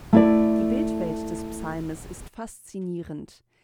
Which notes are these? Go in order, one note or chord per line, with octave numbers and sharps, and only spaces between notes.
A3 E4 D5